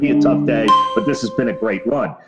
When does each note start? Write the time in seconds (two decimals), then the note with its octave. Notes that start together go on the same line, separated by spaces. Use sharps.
0.03 D3 G#3
0.68 C5 C6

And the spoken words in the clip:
be a tough day, but this has been a great run.